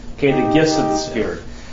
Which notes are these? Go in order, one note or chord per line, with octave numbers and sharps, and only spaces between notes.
D#4 G4
D#4 G4